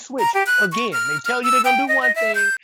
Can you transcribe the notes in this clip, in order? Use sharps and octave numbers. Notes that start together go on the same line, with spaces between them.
A#5
G4
F#6
C#6
F6
F6
E6
G5
D#5
D#5
E5
G6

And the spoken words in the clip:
switch again. They tell you they're gonna do one thing,